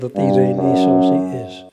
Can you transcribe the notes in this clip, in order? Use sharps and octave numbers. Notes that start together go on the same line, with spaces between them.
G2
F#2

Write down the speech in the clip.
dat iedereen is zoals hij is.